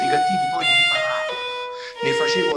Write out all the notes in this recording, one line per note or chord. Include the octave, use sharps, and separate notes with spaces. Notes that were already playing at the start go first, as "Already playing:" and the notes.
Already playing: F#5
F5
D#5
B4
A#4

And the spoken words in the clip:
i cattivi, poi li riparavo, ne facevo